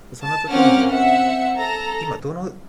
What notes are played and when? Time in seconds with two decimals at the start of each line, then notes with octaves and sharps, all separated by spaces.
0.21 A5
0.51 A#3 C4 C#4 F#5 D6 F6
0.89 C4 E5 F#5 C#7
1.57 A4 A#5